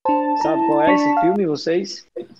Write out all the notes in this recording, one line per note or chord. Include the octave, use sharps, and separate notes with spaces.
D4 C5 A5
E4 A#5
D4 C#6 B6
F5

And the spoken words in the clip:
Sabe qual é esse filme, vocês?